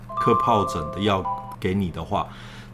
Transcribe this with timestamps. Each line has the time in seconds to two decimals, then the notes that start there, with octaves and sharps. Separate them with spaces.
0.09 E5 C6
0.17 D6
0.25 C5 C6
0.48 C5
0.67 E5
0.86 C5
1.05 G5
1.24 G5 B5